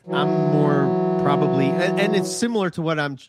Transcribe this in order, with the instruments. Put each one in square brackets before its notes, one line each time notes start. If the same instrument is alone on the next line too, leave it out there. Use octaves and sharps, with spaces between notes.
[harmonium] E3 F#3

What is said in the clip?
I'm more probably, and, and it's similar to what I'm.